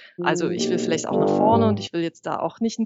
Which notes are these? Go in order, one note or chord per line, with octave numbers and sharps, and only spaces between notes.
F3
B1 A#3 G4
G1 G2 B3 A4
G#2 G#3 G4